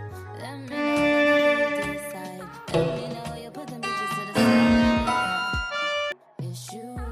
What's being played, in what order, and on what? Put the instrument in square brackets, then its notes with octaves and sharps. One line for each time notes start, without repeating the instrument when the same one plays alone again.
[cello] D4
[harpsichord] E3
G4
[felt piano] A#2 C4 [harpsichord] A3 B3 A#4 [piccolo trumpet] D#4
[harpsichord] F#5 [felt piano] B5 E6 [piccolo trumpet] F6
[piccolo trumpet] D5